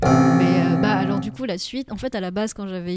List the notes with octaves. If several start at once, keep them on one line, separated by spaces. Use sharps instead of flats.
A1 C3